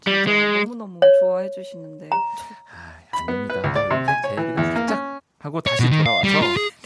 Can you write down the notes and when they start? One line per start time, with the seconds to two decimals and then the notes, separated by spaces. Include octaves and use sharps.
0.07 G3
0.27 G#3
1.02 C#5
2.12 A#5
3.13 B5
3.28 B3
3.50 B4
3.64 C#2
3.75 D5
3.90 C3
4.08 G#5
4.24 C#5
4.37 E3
4.57 E2
4.76 A#3
4.88 C#4
5.67 C#5
5.80 B2
5.92 D#3
6.06 F5
6.24 G3
6.42 F4
6.57 G#4